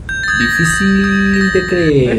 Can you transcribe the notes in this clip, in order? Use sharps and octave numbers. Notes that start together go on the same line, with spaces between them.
G6
A6
D#6 G6 G#6
A#6
G#6
D#6 G6
D#6 G6
A#6
D#6 G6 A6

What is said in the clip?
Difícil de creer.